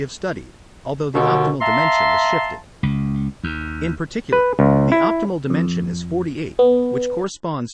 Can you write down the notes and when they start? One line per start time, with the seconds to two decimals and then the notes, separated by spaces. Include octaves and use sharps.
1.14 D#2 B2 D3
1.61 E5 F5 A5 A#5 C6
2.83 C#2
3.44 D#2
4.33 B4
4.59 C#2
4.92 E4
5.50 F2
6.59 B3